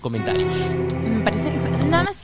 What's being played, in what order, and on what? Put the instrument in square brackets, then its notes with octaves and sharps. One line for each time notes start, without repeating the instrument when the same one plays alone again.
[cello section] F2 C3 E3 F#4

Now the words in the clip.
comentarios. Me parece. Nada más